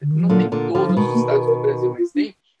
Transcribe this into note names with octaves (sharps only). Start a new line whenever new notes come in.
D3
D#3
F3
A#2 D3 F#3
A#2 D3
D3 F3
F3 F#3
B2 D#3 G#3
A#3
G#4
A#4
G#4
F#4
F4
D4